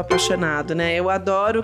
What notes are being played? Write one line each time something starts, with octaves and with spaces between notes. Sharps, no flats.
F#4 A4 G5 C6